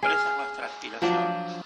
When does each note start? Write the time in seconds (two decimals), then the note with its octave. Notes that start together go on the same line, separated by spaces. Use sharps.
0.03 G#4 G#5 F6
1.02 F3 F#3 D4